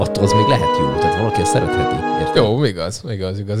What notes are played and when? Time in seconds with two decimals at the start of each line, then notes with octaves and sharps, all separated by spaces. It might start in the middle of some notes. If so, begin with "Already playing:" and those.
Already playing: D#3 G#3 C#4
0.26 B4 B5
0.61 D#3 B3 B4 B5
0.96 G#4 G#5
1.31 D#3 B3 G#4 G#5
1.66 F#4 F#5
2.01 D#3 B3 G#4 G#5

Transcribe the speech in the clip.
attól az még lehet jó. Tehát valaki ezt szeretheti, érted? Jó, igaz, igaz, igaz.